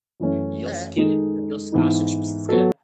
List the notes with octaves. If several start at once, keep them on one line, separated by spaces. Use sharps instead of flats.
F#2 E3 A3 C#4
D#3 G#3 D#4 A4
G#2 E3 B3 D#4
F#3 B3 F#4 A4